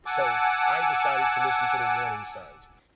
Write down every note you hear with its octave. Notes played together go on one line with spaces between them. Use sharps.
F#5 G#5 A5 D6 E6